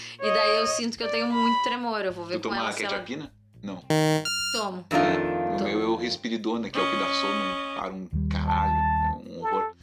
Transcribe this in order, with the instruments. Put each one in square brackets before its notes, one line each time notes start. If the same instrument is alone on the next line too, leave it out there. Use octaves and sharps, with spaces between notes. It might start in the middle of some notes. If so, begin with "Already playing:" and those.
[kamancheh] C#5 D#5
[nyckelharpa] D5
B5
[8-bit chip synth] D#3
F6
[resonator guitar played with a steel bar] F2 D#3 A3 D4 F4
[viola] C#4 D#5
[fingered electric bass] D#2 G3
[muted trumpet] A5
A4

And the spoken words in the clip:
E daí eu sinto que eu tenho muito tremor. Eu vou ver tu com toma ela se ela... quetiapina? Não, Tomo. né? O Tô. meu é o respiridona, que é o que dá sono para um caralho, é um horror.